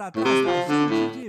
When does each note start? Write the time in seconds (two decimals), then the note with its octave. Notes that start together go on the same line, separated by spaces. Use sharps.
0.15 A2
0.25 C3
0.46 F3
0.69 D3
0.90 A2